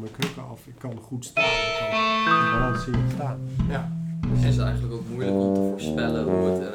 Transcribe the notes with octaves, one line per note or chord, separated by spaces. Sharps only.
A4 A#4 E5 D#7
A3
E3 D#6 G6
C3
E3
B1
G2
D#2
F#2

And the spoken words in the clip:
mijn krukken af, ik kan goed staan, ik kan gebalanceerd staan. Ja. Dus het is En- eigenlijk ook moeilijk om te voorspellen hoe het er,